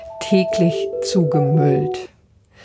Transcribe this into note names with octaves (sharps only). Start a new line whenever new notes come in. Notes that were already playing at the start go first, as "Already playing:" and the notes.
Already playing: E5
A5
E5
A4
G4
B4
B4
F#5
F#4
F#4